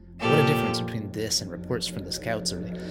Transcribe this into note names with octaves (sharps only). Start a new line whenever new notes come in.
A#2 F3 G4 A4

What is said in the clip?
What a difference between this and reports from the scouts or the